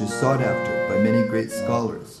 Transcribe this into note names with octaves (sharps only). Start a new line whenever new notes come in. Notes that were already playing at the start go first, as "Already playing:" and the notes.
Already playing: A#2 G3 A#3
A#4
C#5
C5
G2 G3 A#3 C#5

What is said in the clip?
is sought after by many great scholars